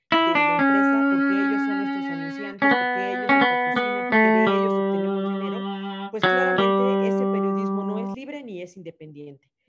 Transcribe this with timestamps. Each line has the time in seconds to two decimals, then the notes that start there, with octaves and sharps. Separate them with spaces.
0.12 E4
0.35 D4
0.59 C#4
2.62 C#4
2.71 B3
3.29 C#4
3.41 B3
3.76 B3
4.12 A3
4.47 G3
6.23 F#3
6.58 G3